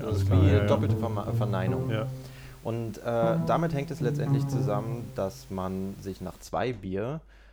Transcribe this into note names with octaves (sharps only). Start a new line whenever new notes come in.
G2
F#2
A2
G#2
A2
A2
A#2
C3
E3
D3
C#3
C3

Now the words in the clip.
Das ist klar, wie ja, doppelte Verme- Verneinung. Ja. Und äh, damit hängt es letztendlich zusammen, dass man sich nach zwei Bier